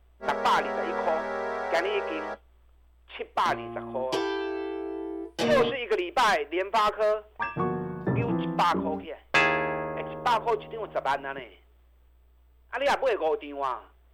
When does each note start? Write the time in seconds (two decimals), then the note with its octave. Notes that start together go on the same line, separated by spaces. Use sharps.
0.22 G#3 B3 G4 A#4 C#5 E5
3.46 A#2
4.12 E4 G4 A4 F5
5.39 G#2 B2 D3 D#3 A#3 F#4
7.39 A#5 D6 G6 G#6 E7
7.56 G1 F3 A#3 F#4 C#6
8.07 E1 A#1 C#3 G3 A6
8.28 E3 F3 C4
8.71 F#2 G3
9.34 D#2 D#3 E4 G#4 A5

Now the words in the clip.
六百二十一块，今日已经七百二十块啊，又是一个礼拜，联发科溜一百块起来，哎，一百块一张有十万啊呢，啊你也买五张啊，